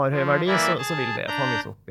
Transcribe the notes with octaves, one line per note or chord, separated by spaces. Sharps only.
F3
E3 A#3 E4 D5 E5
G#4 A5
D4 A#5 G6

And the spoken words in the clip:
har høy verdi, så, så vil det fanges opp